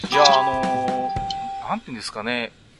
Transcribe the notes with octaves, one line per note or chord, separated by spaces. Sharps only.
G4 G#4 B5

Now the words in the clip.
いや、あのーなんていうんですかね、